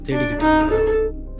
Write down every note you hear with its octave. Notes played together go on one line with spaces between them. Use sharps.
D4
D#4
A4